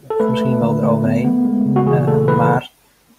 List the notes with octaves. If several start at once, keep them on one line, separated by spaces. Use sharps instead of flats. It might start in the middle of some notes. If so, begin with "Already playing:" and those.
A4
A3 B4
A3
D3
A3
B3
B3
G#3
C#3
F#4
E3 G#4
A3 A4
E3 B4